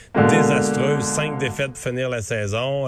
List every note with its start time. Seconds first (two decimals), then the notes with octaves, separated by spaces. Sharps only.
0.15 B2 D3 G#3 A#3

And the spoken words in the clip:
désastreuse, cinq défaites pour finir la saison.